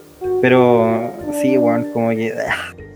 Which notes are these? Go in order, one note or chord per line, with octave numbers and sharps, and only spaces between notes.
F#4
F#4
F4
D4